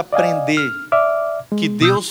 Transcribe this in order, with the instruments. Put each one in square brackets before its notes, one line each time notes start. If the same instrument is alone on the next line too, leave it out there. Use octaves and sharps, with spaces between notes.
[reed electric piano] D5 D#5 F5 G#5
F6
D5 E5 D6 F6
G#3
B2 D#6 E6 G6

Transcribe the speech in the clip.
aprender que Deus